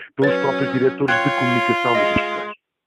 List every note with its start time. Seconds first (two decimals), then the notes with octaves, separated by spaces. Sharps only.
0.22 F#3 C#4 B4 C#5 A6
1.08 F4 C#5 G5 F#6 G#6
1.95 G#3 D#5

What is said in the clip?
pelos próprios diretores de comunicação dos outros três.